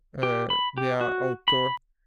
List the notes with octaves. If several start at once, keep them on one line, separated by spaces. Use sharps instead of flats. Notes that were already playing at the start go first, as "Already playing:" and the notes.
G4
B5
G4
F#4
B5